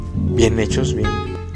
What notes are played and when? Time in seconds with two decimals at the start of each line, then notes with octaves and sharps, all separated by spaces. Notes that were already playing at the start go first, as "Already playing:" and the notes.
0.14 F2 D3 G3 A#3 C#4
0.28 F#4
0.42 G4
0.56 A4
0.70 F2 D3 G3 A#3